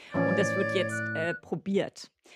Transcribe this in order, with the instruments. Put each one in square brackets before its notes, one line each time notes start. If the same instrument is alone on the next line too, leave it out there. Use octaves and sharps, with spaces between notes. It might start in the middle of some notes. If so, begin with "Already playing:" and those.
[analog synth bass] A2 [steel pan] E3 F3 C#4 [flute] C#5 [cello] D5
[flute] F#6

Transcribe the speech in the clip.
und das wird jetzt äh, probiert